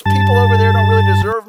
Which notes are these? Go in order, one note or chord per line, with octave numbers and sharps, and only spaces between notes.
G2 A5